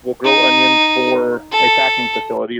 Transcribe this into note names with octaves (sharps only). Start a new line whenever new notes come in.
D#4
A4